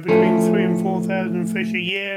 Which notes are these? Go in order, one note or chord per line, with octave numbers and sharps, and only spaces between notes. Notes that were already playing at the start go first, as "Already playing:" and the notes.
A2 F3 A3 C#4 A4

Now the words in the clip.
between three and four thousand fish a year,